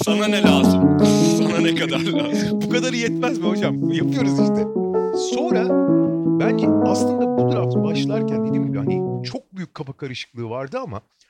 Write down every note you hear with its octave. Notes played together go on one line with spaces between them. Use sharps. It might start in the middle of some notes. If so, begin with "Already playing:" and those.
G#3
G#3
F#2
F#2
D3
G#3
E3
G#3
E3
E3
E3
D4
G#3
G#3
E3
E3
E3
E3
G#3
C#3
E3
C#3
C#3
G#3
A4
F#3
A4
F#4
B3
F#3
C#4
E3
E3
E3
A3
G#2
B3
B3
B3
B2
B2
G#3
C#3
A3
A3
C#3
C#3
F#3
B2